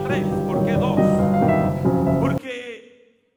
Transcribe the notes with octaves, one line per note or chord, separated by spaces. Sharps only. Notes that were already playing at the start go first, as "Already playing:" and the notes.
Already playing: G1 G4
G2 D#3 F#3
G1 G4
G2 D#3 F#3 C#5
G1 D5
G2 D#3 F#3 D#5
G1 F5
F5
G2 D#3 F#3
E5
F#1
F2 C#3 F#3
F#1 E5